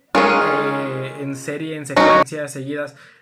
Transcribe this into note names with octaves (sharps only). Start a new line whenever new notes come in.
D#3 G#3 C#4 F4 G#4
F#3 C#4 D#4 F#4